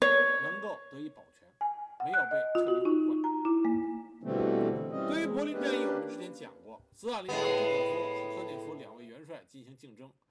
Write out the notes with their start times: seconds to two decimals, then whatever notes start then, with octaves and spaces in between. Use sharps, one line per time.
0.02 C#5
1.61 G#5
2.00 F#5
2.14 F#6
2.31 D#5
2.55 F4
2.68 F#4
2.85 D#4
3.24 A#5
3.45 E4
3.65 A#3
4.23 B2 D3 E3 G3 A3 C4
4.92 E3 G3 C4 C#4 D#5
5.15 G#3
5.52 A#3 C#4 D4 G4 B4
7.28 A2 G#3 B3